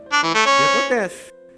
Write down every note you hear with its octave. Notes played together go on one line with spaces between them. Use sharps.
D4
E3
A3
C#4